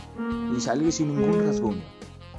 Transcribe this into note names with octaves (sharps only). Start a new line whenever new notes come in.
A#3
G#3